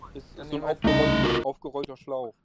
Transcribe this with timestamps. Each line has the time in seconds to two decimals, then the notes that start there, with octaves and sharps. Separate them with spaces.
0.84 C2 C#3 A3 D#4 D#5
1.23 F4 F#4 A#4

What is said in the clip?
Ist, ist so ein aufgerollt, aufgerollter Schlauch.